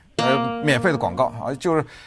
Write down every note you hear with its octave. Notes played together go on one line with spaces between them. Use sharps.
A#3